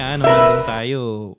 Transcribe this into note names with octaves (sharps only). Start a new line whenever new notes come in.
A#4 B4 E5